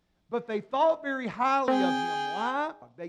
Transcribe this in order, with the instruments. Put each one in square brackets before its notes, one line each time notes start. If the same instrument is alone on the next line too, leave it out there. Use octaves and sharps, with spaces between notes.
[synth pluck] C4 [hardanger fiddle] G#4 G5